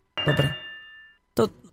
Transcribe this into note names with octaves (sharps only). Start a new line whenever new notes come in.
F7
A6
F7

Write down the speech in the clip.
dobre. To,